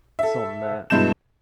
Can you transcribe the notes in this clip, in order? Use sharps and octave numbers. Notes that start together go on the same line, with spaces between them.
A4 E5
G2 B2 G#3 E4 G6 E7